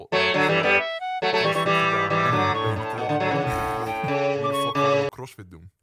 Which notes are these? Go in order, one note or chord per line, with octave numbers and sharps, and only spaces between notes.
F#3 A3 C#5
D3 F#3
E3 G3
D5
G3 B3
E5
F#5
F#3 A3 F#5
F#3 A3 A5
E3 G3 C#6
E3 G3 C#6
E3 G3 D6
E3 G3 D6
D3 F#3
A2 C#6
A2 B5
A5
G5
B2 F#5
D3
D3 F#3
C#3 E3
A2
F#5
A2 G5
C#3
D6
C#6
C#3 D6